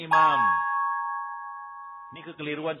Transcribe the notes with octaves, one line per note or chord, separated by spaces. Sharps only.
G#5 A#5 C#6 G#6